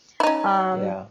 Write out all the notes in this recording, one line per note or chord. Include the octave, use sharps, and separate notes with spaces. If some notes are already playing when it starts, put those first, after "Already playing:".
C#4 D#4 E4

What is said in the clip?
Um, yeah.